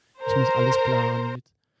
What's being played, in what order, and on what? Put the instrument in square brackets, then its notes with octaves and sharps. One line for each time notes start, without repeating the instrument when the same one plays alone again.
[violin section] A#4 C5